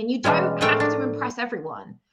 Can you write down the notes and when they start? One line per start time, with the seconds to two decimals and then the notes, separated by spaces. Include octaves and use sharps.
0.24 B2 E3 G3 G#3 C#4
0.61 A2 F3 G#3 A3 A#4 G5
0.80 D4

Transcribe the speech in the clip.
And you don't have to impress everyone.